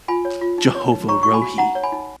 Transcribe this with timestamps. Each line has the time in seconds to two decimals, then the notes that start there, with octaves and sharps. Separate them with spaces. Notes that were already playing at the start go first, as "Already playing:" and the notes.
0.08 F4 G#5 B5
0.25 C#5
0.41 F4
0.58 D#4
0.75 C#5
0.92 D#4
1.08 C#5 A#5 C#6
1.23 F#4 C#6
1.34 G#5 B5
1.42 F#4
1.58 D#4 F#5 A#5
1.75 C#5
1.83 G#5 B5
1.92 D#4